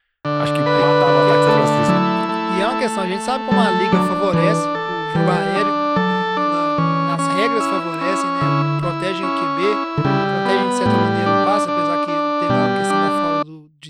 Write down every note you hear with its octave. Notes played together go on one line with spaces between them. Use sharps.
D3
B4
D3
A3
F#3 E4
A3
A3
A3
G3 A4
F#3 D4
E3 D4
A4
E3 G3
D4
F#3 A4
D4
E3 C#4
C#4
E4
C#4
D3 E4
E4
C#4
E4
D3
C#3 G3
B3
A2 G3
D4
D4
D4
B2 G3
D4